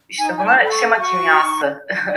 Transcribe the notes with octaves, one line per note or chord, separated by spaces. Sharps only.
D#4 G#5
G#5
A5
A4
B5
C#6
F#4 C#6
D#4